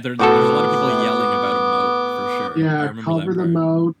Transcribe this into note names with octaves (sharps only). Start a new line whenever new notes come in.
A2 B3 F#4 A4 D6